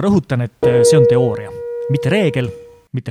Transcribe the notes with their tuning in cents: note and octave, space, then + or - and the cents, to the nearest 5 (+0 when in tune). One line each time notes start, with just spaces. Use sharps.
A#4 +35